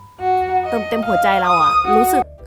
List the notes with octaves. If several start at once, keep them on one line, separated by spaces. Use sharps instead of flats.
F#4
D#5
F5
D#6
F#4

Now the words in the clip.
เติมเต็มหัวใจเราอะรู้สึก